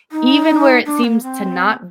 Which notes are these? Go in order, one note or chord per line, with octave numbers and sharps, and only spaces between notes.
D#4
D4
A#3
C4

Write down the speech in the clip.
Even where it seems to not